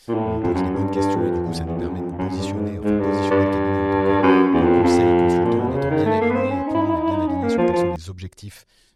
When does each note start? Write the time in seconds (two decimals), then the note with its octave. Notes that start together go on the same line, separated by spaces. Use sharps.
0.09 A#2
0.14 A2
0.43 F2
0.55 F#2
0.75 G2
0.95 G2
1.16 F2
1.46 E2
1.67 E2
1.76 F2
1.88 F#2
1.97 F2
2.12 F2
2.18 F#2
2.30 F#2
2.38 G2
2.54 G#2
2.84 G#2
3.00 G2
3.31 G2
4.23 F#2
4.53 E2
4.63 F2
4.84 F2
5.44 A#2
5.60 B2
5.68 C3
5.75 C#3
5.91 D#3
6.05 A3
6.22 A#3
6.30 B3
6.36 C4
6.51 C#4
6.67 D#4
6.75 E4
6.82 D#4
6.90 E4
6.97 D#4
7.04 E4
7.11 D#4
7.28 C#4
7.43 A#3
7.58 F3
7.73 F3